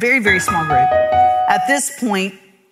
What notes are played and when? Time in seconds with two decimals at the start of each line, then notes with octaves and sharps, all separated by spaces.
0.27 G#6
0.48 D#6
0.70 F#5
0.92 D#5
1.12 F#5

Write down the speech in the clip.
Very, very small group. At this point,